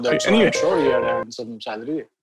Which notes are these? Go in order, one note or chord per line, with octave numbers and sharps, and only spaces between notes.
D#5
D5
C5
A#4
C5
C5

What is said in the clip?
that, so Anyway. I'm sure he had a handsome salary.